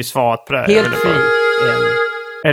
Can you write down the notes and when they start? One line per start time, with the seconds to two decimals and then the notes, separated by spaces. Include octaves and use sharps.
0.75 F4
0.94 G#4 A#4